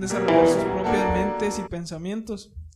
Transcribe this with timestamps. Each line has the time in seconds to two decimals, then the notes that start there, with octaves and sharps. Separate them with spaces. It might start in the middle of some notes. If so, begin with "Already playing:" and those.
Already playing: B2
0.10 G3 A#3
0.28 B2 E3
0.47 G3 A#3
0.65 F#3
0.84 A#3 D4 F#4 A4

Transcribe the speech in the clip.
desarrollar sus propias mentes y pensamientos.